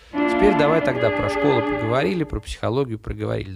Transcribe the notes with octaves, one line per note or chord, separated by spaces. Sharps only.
A#3 D4 E4 F4
D4 G#4